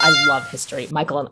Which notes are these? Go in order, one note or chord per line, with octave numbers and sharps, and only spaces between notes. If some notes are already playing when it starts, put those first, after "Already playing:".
Already playing: F5